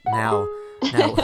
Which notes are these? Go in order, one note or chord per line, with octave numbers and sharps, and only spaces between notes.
F#5
B5
D5
A#5
G#4